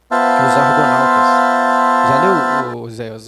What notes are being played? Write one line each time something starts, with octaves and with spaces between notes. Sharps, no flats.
B3 F4 C5 E5 F5 A5